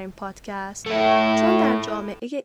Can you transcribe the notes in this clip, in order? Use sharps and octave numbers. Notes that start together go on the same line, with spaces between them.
A3 E4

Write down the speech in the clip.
این پادکست چون در جامعه